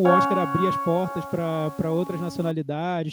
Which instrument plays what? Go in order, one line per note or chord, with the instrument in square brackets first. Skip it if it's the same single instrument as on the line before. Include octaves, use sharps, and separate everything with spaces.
[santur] C#4 C#5 F#5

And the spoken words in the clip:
o Oscar abrir as portas para outras nacionalidades.